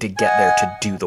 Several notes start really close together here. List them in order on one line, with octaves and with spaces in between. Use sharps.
G#5 D#5 F#5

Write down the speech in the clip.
to get there to do the